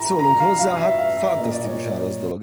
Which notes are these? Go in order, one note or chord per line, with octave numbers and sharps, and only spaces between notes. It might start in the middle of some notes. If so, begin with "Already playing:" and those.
Already playing: A2 E3 A#5 B5
A#5
F5
F5
E5
E5
F5
E5
A#2 D#5
D5
C#5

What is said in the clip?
szólunk hozzá? Hát fantasztikusan rossz dolog